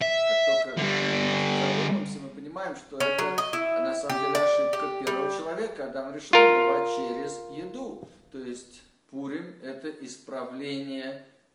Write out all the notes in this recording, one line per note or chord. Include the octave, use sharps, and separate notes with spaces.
E5
D3 G3
C#4
F#3
D#5
E4
G4
D5
G4
G3
F4 A#4